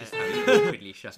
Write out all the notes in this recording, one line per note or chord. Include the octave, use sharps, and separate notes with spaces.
A4
G#4
G#4